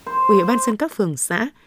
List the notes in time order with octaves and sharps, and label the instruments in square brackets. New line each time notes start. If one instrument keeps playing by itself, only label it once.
[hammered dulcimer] C5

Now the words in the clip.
Ủy ban dân các phường xã